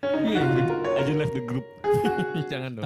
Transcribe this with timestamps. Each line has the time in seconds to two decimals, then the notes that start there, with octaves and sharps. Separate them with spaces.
0.03 C#4
0.14 D#4
0.27 D#4
0.35 F#4
0.41 F4
0.55 F4
0.70 A#4
0.84 C#5
0.99 A#4
1.84 G#4
2.05 F#4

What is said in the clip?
Iya cuy. Ajun left the group. Jangan dong.